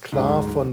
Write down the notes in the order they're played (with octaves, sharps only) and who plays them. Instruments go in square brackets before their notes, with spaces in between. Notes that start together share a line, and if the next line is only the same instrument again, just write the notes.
[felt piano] D2 D3 F#3 [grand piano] G#2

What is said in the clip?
klar von